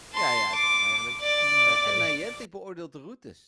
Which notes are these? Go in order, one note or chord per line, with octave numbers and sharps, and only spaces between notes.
A5 C6
D6
D5 D6